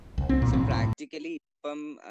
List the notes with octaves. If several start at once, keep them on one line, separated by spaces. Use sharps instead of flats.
C2
C4
A#2
A1
A2